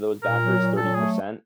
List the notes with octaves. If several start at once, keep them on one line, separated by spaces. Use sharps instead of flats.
A#2 A#4
F#3
A#2
F#3 A4
A3 G#4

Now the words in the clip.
those backers, 30%